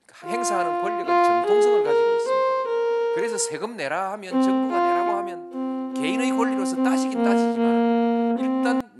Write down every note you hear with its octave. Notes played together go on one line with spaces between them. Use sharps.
F4
F4
G#4
A#4
C5
A#4
C4
F4
C4
C4
C4
A#3
A#3
C4